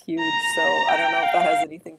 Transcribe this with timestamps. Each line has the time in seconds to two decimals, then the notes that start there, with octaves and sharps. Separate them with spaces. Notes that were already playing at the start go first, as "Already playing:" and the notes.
0.19 A#5
0.54 A#5
0.88 G5
1.23 F5